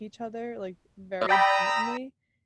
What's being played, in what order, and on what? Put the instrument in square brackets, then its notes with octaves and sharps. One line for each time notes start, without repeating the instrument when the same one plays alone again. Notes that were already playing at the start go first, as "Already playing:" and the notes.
[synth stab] D5 G5 B5 [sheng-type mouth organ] A#5 D#6 E6